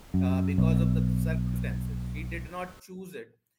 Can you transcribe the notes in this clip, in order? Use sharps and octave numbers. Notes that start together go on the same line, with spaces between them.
F#2
B1